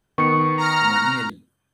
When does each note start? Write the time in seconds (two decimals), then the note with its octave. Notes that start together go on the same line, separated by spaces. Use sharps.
0.18 D#3 B3 C#6 C#7
0.58 A#5 F6
0.96 F#6